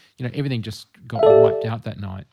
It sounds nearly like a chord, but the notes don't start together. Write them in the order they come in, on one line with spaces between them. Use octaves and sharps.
F5 E5 A4 D5 G4